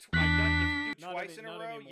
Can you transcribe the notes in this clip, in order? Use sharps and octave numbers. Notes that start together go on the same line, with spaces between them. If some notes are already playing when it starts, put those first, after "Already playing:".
E2 D4 F#6 B6